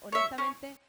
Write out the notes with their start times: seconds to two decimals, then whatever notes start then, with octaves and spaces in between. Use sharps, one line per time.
0.12 C#5 E5
0.38 C#4